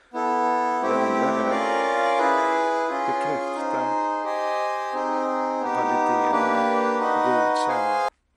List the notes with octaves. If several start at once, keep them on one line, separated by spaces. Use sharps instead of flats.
B3 E4 A4
A3 C4 E4 G4
C#4 F4 A#4 D5 F5
E4 G#4 B4
C#4 F4 G#4
D#4 G#4 C5
G4 C5 D#5 G#5
C4 D#4 G#4
B3 D#4 G4
A#3 D4 G4 B4
D#4 F#4 B4 D#5
G#4 C5 F5 G#5